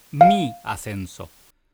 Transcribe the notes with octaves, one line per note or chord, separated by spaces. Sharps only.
F5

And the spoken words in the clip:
Mi ascenso.